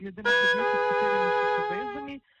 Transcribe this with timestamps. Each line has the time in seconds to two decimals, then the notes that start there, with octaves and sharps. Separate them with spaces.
0.26 B4 G#6
0.61 G#4